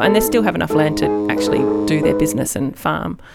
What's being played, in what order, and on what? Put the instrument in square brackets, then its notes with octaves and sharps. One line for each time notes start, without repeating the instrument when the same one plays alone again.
[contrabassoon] B2 [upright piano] A4
[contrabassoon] G#2
[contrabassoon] G#2 [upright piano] A4
[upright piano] G#4
B4
A4
G#4
A4
B4